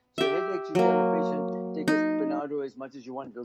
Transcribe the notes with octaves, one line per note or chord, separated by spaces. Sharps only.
G4 E5
F#3 A#3
D#4